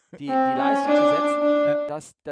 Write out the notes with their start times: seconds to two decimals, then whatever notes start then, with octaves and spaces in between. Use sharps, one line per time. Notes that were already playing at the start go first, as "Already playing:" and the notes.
0.28 C4
0.57 C#4
0.86 D4
1.42 D4